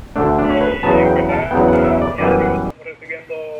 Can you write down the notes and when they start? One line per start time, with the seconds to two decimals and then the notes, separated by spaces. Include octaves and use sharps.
0.16 D2 D3 A3 D4
0.38 D4
0.51 C#5
0.60 B4
0.83 E2 C#3 F#3 B3 A5
1.05 G5
1.29 A5
1.51 E2 C#3 F#3 B3 G5
1.68 F#5
1.84 E5
2.02 D5
2.18 F#2 E3 G3 B3 D5
2.42 F#5